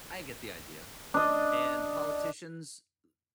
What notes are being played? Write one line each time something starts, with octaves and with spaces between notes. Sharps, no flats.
D4 D#5